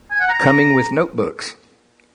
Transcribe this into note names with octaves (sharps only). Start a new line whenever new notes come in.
G#5
F#5
A#5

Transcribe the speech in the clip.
coming with notebooks